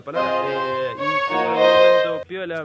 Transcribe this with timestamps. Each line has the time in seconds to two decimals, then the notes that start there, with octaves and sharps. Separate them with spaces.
0.15 C4 F4 G#4 C5 D#5
0.43 C5
1.00 C#5
1.28 A#3 D#4 F#4
1.56 C5 D#5